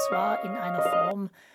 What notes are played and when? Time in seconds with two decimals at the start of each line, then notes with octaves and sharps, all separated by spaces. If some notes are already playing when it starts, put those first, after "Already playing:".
Already playing: C#5 D#5
0.12 F5
0.78 D#5
0.85 F5
0.93 D#5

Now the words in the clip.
zwar in einer Form,